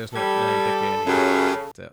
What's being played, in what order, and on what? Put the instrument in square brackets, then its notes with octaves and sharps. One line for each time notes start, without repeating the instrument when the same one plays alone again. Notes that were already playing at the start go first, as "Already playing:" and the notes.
[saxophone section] G3 [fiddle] A4 [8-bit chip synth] G#6
[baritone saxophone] F#2 [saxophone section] C#3 [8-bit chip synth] C#4 G4 G#4